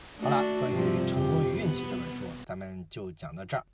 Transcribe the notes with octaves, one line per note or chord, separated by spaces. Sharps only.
A3 D4 F#4
G2 C3 F3
F2 G4
B3